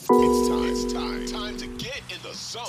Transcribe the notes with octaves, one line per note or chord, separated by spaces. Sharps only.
B3 F#4 G#4 A#4 B5